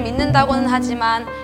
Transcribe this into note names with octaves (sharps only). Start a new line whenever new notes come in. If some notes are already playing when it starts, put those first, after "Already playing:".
C4
C3
A#3
B3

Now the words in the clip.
믿는다고는 하지만